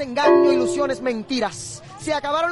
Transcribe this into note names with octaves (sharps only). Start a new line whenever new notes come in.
F4 G4 D5 E5 A5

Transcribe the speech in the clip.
engaño, ilusiones, mentiras. Se acabaron